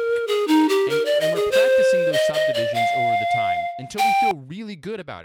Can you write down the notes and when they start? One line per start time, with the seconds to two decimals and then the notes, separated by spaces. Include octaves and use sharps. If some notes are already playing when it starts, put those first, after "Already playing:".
Already playing: A#4
0.27 G#4
0.48 D#4
0.69 G4
0.90 A#4
1.05 D5
1.21 D#5
1.36 G#4
1.51 C5
2.13 D#5
2.34 D#5
2.54 D5
2.74 F5
3.98 G5